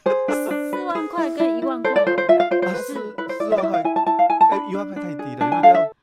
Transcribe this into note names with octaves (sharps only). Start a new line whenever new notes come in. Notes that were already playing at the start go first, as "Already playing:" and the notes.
G#4 C5
D4
D4
B4
G#4
E4
E4
E4
A4 C5
D5
F4 C5
C5
F4 E5
F5
F4 C5
C5
B4
B4
E4 B4
C5
E4 D5
E5
D5
E4 E5
F5
E4 G#5
A5
E4 A5
F5
E4 G#5
A5
D4 B5
D4
D4
G#4
D4 A5
G#5
A4 F5
E5